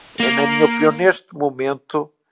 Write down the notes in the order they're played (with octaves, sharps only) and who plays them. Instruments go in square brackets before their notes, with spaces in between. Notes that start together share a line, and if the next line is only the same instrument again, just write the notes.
[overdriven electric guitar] A#3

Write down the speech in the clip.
eh, na minha opinião, neste momento,